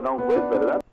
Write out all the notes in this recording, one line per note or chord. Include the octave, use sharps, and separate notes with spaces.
B3
D4
D4